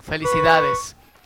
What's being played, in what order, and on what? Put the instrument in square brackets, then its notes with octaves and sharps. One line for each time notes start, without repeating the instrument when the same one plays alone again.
[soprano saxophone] B4 [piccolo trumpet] C#6